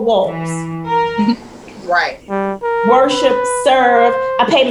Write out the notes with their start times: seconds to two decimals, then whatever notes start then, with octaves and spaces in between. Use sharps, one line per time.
0.25 E3
0.88 A#4
2.30 G3
2.63 A#4
3.08 B4
3.87 C5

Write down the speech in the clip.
walls. Right. Worship, serve. I pay